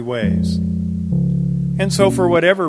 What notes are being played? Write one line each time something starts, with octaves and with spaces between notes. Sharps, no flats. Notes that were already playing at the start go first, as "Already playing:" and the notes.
F2 F3 G#3
C#2 C#3 F3
C#2 B2 A#3 C#4 F#4